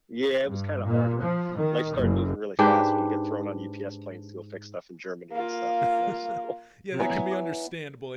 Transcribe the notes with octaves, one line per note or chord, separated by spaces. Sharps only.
G2
A#2
F3
D#3
F#1
G#2 D4 G4 B4
A#3 F4
B3 E4 C#5 E5 G#5 A#5